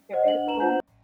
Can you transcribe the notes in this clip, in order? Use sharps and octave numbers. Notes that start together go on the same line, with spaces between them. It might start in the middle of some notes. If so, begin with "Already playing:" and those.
C5 D#5 F#5
D4 F#7
D4 B4 A#5 E7 F#7
F4 C5 F#5 G6